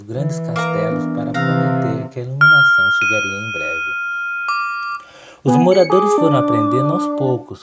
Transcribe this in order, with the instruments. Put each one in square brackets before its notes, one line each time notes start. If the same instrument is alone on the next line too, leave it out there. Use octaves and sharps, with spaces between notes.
[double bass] E3
[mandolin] A#3 A#5 [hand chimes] B4 D7
[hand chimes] B3 D4
[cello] C3 [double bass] E3 [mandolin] F5 A#5 [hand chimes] E6 F#6 A#6
[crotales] F6
D#7
D6
[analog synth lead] B3 [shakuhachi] G#5
[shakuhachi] G#4 [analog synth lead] C#7
[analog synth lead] G#4 [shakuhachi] D6
[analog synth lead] D4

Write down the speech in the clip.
grandes castelos para prometer que a iluminação chegaria em breve. Os moradores foram aprendendo aos poucos